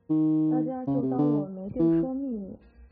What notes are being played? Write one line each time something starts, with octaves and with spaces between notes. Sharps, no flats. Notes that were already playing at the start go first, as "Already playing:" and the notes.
D#3
C#3
C3
D3
E3